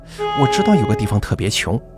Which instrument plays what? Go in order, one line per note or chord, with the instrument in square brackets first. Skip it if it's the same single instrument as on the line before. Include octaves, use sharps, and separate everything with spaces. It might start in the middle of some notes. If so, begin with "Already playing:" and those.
[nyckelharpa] G#4